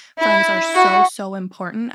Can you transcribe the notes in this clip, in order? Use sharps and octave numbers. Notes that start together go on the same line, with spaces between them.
E4
F#4